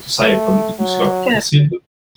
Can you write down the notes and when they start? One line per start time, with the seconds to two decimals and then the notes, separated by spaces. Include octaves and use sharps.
0.21 A3
0.79 F#3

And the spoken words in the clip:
tu sai è quello di cui si occupa certo.